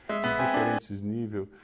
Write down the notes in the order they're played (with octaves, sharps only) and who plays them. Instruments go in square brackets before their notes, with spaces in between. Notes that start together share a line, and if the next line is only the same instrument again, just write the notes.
[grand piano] G#3 [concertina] E5
[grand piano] B3
[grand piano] C4 [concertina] G#5
[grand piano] D4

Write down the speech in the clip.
de diferentes nível,